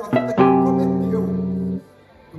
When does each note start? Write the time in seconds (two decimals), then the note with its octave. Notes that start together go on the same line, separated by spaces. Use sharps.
0.13 B2 E5
0.38 F#2 C3 G4 G#5